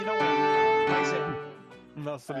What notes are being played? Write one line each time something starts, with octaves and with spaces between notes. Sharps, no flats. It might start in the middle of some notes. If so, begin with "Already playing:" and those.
Already playing: A4
D3 G3 D4
E2
D3 G3 D4